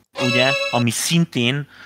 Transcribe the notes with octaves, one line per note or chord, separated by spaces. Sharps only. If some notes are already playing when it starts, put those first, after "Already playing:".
C#5 E6